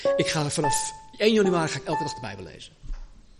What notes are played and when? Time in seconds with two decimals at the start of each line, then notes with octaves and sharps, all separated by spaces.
0.05 C#5
0.64 A5
1.45 G4
1.93 A5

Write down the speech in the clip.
ik ga vanaf 1 januari ga ik elke dag de Bijbel lezen.